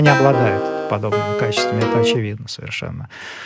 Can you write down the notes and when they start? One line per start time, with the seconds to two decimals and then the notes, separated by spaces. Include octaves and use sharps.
0.06 C4 E4 G6
0.33 D#3 C4 G4
1.12 G#3 G#4
1.57 B2 F5
1.81 A#3 E4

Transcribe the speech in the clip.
не обладает подобными качествами, это очевидно совершенно.